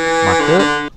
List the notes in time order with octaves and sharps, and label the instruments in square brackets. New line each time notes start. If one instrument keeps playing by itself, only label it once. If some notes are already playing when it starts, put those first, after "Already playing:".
Already playing: [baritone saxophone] E3
D3
D3